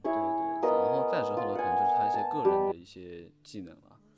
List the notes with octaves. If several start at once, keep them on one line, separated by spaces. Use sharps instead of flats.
E4 G#4 C#5
B3 F4 A#4 D#5
F4
F#5 G#5
A5
G3